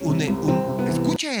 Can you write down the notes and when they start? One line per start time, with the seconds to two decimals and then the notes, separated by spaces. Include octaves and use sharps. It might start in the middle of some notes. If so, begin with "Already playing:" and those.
Already playing: C2 C#4
0.09 C3
0.28 C2
0.48 C3 C4
0.68 C3
0.79 B3
0.89 E3